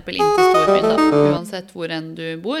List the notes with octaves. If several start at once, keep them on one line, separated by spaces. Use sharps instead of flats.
G#4
F#4
D#5
G3
A3
D#4
D3